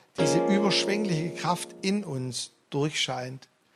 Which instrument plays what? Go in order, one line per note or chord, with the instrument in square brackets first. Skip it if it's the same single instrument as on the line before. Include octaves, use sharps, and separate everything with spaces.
[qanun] F3 G#3 A#3 C#4